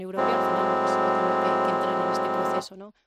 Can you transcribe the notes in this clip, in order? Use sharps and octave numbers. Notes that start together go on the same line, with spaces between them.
A2 F#3 G#3 C4